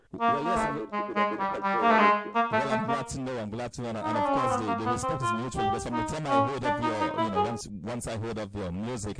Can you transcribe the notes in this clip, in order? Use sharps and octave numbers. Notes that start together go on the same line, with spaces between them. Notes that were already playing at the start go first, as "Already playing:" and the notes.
A#3
A#3
A3
G#3
G#3
G3
G3
A#3
A3
G#3
A#3
A3
A3
A#3
D#4
D4
C#4
C4
B3
A#3
B3
C4
F4
G4
D#4
C#4
D4
D#4
D#4
E4
G#4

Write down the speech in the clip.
Well, yes. I've been keeping up with what's going on with you. Well, I'm glad to know. I'm glad to know, and, and of course, the, the respect is mutual because from the time I heard of your, you know, once once I heard of your music,